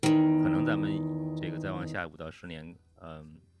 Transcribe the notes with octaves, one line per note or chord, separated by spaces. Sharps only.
E2 D#3